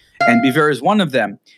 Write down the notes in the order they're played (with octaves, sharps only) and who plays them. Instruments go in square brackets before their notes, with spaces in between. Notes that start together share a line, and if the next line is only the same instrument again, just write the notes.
[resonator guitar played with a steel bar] F5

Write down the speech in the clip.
and Biver is one of them.